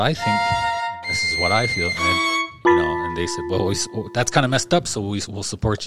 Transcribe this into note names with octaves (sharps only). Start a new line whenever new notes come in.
F5 A#5
C7
E4 C#6
F4 A5 B5 A6 B6